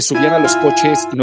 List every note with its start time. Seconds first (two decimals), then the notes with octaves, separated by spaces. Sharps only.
0.14 E4 G#5
0.44 F4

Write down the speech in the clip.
subían a los coches, y no